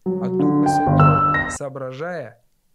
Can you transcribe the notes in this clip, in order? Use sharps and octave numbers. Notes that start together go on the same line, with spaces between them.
F#3
D3
G5
G1
E6
A#6